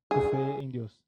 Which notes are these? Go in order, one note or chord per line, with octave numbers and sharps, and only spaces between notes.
G#4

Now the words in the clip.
fe en Dios.